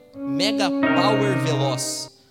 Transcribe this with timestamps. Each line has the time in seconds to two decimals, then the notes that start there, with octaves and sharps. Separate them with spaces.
0.16 C#4
0.83 C3 D#4 A#4